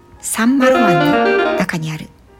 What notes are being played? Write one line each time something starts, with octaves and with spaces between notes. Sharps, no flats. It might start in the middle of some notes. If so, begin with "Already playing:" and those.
C4
F4
F4
D4
A#3
G4
F4
D#4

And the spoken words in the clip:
サンマロ湾の中にある